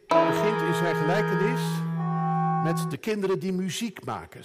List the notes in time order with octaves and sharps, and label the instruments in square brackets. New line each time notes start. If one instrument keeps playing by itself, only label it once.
[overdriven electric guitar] E3 [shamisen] E4 [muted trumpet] G#4 [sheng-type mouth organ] A#4 G#5 G6
[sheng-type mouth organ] F#4 [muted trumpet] G5